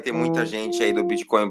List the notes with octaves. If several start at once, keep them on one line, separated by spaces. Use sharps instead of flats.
E3
F4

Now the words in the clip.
ter muita gente aí do Bitcoin